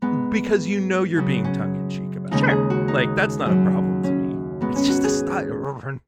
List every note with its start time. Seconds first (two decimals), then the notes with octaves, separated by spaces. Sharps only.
0.02 G#2 G#3 B3
1.16 F#2 C#3 F#3
1.44 C#4
2.31 D#2 C#3 G#3 D#4
2.51 G#4
2.70 F#4
2.88 D#4
3.46 F#2 F#3
4.04 C#4
4.61 G#2 G#3 B3
4.76 C#4
4.89 F#4
5.04 G#4